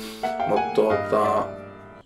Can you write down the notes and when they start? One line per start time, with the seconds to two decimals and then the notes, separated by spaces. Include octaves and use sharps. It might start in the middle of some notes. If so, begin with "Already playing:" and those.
Already playing: A2 A3
0.23 A#3 E5 F#5
0.40 F5 G5
0.56 A#3 F#5 G#5
0.90 G2 D#5 F5
1.24 G2 D5 E5